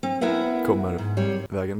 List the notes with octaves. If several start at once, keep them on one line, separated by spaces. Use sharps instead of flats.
C4
B3 E4 A#4 B4 E5 F#5
G#2
G3 C4 C#5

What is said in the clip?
kommer vägen.